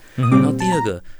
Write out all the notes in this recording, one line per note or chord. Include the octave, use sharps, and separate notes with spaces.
D#6
A#2 G3 C4 D6
A5
A#5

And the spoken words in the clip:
然后第二个，